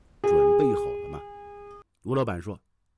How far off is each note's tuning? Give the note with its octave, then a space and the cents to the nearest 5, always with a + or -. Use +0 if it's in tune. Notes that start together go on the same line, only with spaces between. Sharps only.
G#4 -30